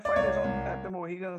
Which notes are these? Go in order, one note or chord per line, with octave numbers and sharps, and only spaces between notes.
D5
C2 C#5
C2